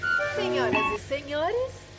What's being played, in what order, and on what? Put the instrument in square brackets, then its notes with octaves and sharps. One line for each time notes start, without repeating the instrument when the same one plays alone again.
[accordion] F6 F#6
D5 G5
B2
[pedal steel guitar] C#4 A5 C#6